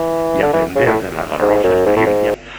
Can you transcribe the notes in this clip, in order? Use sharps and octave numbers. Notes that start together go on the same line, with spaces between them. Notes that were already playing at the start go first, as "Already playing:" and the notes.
Already playing: E3
D3
E3
C#3
A2
G#2
F#2
G#2
A2
G#2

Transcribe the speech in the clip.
y aprender de la dolorosa experiencia